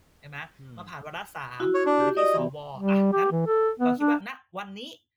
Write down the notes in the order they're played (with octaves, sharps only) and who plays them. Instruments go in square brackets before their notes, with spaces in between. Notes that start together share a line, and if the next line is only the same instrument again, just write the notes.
[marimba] E4 F#4
[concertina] C#5
D4
[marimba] G4
[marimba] D5 [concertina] D#5
[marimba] E3 B3
[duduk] G3
G4
E3
A4
B3
D4